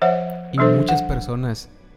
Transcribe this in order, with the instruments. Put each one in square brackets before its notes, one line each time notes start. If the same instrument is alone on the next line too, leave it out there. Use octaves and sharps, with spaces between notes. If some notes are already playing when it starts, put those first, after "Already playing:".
[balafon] F3 C5 C#5 E5 F#5
E3 F#3 D4 A4 C5
F#5